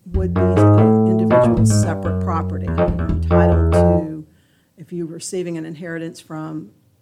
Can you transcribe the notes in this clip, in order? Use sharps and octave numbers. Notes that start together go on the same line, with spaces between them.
F2
F#2
G#2
A2
B2
A#2
A2
G#2
G2
F#2
E2
F2
F2
E2
E2
F2
E2
F2